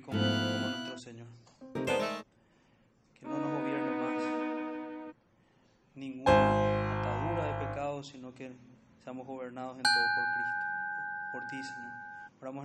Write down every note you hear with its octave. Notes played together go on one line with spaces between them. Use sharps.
G#2 F3 A3 B3 E4 F5 F#6
C4
C3 A3 C4 D#4 G4 A#4
G#3 B3 D#4 A#4 C5 D5 A5
G#3 A3
B3 D#4
G#1 C5 G#5
G#5 F#6 G6